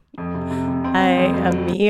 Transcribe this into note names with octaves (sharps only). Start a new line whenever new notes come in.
F2
C3
C3
C3
C4
C4
F2
F#3
F#3